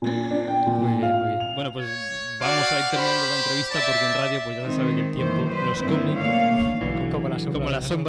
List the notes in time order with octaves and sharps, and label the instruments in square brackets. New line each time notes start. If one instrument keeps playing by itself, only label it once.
[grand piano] A#2
D4
G5
A#2
F5
F7
[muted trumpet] C#5
[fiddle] F#4 D5 [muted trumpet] F5
[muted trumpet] G4 [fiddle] C5 B5
[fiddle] D5 E5 [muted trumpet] A5
[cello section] D#3 G#3 C4 D#4
F#2 A#2 D#3 E3 C5
F#3 G3 B4 C5
G2 A#2 D3 D#3 C4 E4
C#3 A3 A#3 D4 C#5 F5
[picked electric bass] B1 D3 E3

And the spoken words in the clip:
muy bien, muy bien. Bueno, pues vamos a ir terminando la entrevista porque en radio pues ya se sabe que el tiempo nos come como, como, Como la sombra como la